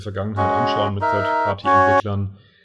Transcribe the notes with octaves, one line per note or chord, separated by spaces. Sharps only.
G#3 C#4 F#4
D#4 A#4 E5
C#4 F#4 C#5